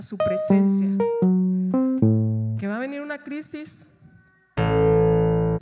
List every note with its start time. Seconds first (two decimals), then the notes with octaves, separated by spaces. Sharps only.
0.20 D#5
0.50 G3
1.00 A#4
1.22 F#3
1.74 C4
2.02 A2
4.57 A1